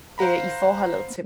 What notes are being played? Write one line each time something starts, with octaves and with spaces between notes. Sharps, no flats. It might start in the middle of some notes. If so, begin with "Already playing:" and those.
C5 F5 F#5 A#5 B5